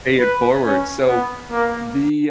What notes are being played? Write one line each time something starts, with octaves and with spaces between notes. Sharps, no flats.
B4
C#4
B3
A#3